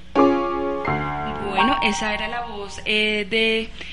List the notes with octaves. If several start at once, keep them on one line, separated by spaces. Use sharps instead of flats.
C#4 F4 G#4 D6
D2 C7
G5 A#5 C#6 G6